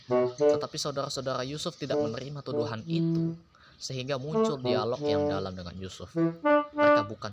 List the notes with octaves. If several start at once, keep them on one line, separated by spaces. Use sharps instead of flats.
B2
D3
D3
D3
E3
A3
B2
D3
E3
D4
D4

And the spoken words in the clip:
Tetapi saudara-saudara Yusuf tidak menerima tuduhan itu, sehingga muncul dialog yang dalam dengan Yusuf. Mereka bukan